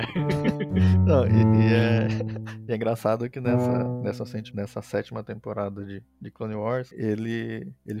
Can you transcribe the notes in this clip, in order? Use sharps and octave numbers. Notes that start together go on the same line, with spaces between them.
D3
F#2
A2
B2